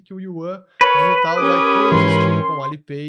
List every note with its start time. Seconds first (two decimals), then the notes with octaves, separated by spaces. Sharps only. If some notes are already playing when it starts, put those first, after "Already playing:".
0.81 A#4 B4 C#5
1.36 C#4 G4 A#4 D6 D#6
1.92 G#2 E3 C6
2.29 C6